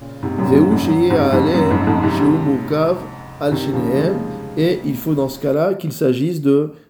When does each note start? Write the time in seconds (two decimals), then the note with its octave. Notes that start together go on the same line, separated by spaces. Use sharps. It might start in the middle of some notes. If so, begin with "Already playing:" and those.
Already playing: A#2 C#3
0.23 G#2 C3
0.38 F#2 A#2
0.55 F#2
0.71 F2 G#2
0.88 F#2
1.10 G#2 C3
1.32 F2 G#2
1.54 F#2
1.70 F2 G#2
1.87 F2 G#2
2.03 G#2 C3
3.51 C3 D#3
3.73 C#3 F3
3.95 F3 G#3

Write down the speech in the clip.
Veu sheu et il faut dans ce cas-là qu'il s'agisse de